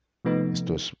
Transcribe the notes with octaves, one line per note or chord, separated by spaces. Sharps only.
C3 F3 A3 B3 D#4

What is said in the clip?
Esto es,